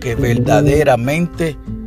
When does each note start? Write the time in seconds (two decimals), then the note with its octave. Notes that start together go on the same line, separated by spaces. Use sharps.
0.18 C#3
0.27 A#2
0.37 B2
0.46 D3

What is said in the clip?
que verdaderamente